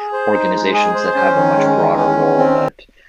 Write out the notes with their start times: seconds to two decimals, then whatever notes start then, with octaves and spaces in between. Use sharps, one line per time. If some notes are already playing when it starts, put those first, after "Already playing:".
Already playing: G#4
0.13 C5
0.33 D#4
0.54 G#3
0.73 G#4
0.95 C5
1.15 C#4
1.36 D#3
1.56 G#3
1.76 D#3
1.97 C#4
2.17 D#3
2.38 C4